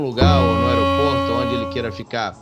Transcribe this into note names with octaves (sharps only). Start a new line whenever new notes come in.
F2 C#4